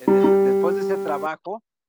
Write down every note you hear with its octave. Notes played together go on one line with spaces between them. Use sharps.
G3
G3